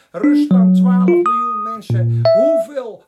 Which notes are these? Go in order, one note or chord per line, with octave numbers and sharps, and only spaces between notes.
D4
F#3
F4
D#6
A#2
E5